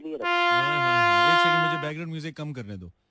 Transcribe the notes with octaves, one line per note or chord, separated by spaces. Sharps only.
F4
F4